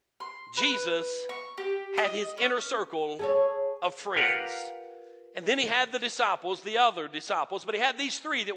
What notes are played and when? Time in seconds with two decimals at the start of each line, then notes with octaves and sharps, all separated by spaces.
0.20 C6
0.57 B4
1.29 C#6
1.58 G4
1.97 D#5
2.38 C#4
3.19 G#4 A4 C#5
4.15 F4 G4 A#4 B4 F#5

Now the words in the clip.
Jesus had his inner circle of friends. And then he had the disciples, the other disciples, but he had these three that